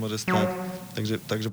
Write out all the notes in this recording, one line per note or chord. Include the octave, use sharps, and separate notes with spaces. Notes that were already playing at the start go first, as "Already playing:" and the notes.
F#3